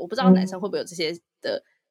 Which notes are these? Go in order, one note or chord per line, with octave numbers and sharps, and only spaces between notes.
F#3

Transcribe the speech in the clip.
我不知道男生会不会有这些的